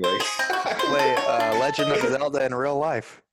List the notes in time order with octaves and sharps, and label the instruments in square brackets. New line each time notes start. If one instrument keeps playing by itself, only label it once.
[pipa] C5
G#4
C4
F#4
C5
A4
C#5
D4
A4
D#5
A#4